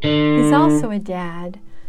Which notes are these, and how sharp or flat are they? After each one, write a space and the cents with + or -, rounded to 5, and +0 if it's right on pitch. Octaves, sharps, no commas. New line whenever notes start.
D3 +35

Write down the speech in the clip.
He's also a dad,